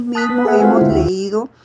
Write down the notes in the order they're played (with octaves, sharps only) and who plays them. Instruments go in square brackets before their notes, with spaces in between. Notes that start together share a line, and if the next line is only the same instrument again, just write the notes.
[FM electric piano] A5 D#6 F#6 B6
B3
G#4 A4 B4 E5 F#5 G#5
G#3 C4 F4 F#4 C5 F5
D3 E4
D#2 F#4 G4 E5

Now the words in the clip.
mismos hemos leído,